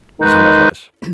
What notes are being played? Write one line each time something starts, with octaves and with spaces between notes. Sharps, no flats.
D#3 G#3 D#4 F#4 B4